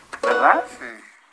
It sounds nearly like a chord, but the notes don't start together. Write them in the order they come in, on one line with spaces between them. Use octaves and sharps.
C#5 B4 F#5